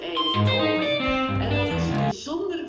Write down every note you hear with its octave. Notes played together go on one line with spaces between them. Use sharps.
C6
G#2
C5
D#4
D5
C4
G2
D4
E2
C#2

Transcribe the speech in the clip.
eigen ogen. En dat is bijzonder